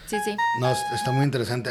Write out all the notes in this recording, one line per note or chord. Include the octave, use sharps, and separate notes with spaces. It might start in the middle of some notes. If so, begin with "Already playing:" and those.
G#5
A#5
G#5